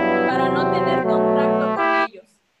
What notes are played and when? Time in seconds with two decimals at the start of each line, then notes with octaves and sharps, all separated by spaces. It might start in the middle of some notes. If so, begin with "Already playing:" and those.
Already playing: G2 F#3 B3 E4
0.30 E2 C3 F#3 C4
1.03 B2 F#3 A3
1.76 E4 G4